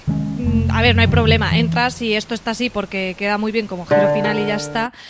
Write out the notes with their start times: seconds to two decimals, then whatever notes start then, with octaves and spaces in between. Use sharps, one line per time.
0.07 D#3 G#3 C#4
0.44 F1 A3
0.87 F#2
1.06 F2 D3 D#3 G3
1.51 E3
3.91 D3
4.24 A#4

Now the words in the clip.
a ver, no hay problema, entras y esto está así porque queda muy bien como giro final y ya está,